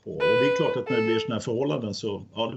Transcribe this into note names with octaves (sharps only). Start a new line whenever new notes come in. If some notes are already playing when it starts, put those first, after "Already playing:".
B4
A4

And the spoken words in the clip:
på och det är klart att när det blir sådana här förhållanden så ja, det